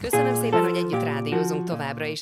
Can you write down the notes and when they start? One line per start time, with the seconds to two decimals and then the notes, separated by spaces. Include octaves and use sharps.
0.13 A#2 G#4
0.53 F3 A4
0.93 A#2 G4
1.32 F3 F#4
1.72 A#2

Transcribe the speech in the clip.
Köszönöm szépen, hogy együtt rádiózunk továbbra is.